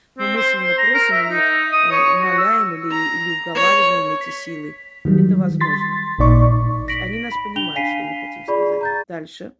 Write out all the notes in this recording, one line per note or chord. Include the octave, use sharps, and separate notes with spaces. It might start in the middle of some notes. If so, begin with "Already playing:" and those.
C4
C5
C5
A#5
A#4
E5
D#4
D#6
C#5
F#4
E6
A#5
C#5
B6
D#3 F#3 G3
C6 A6 B6
A1 A#2 D#4 D5 C#6
A#6 B6 D7 F#7
B5
D4 F7 G7
F5 G#5 B6 C7 D#7
F4 G#4 D5 B5
A#5 G6 A6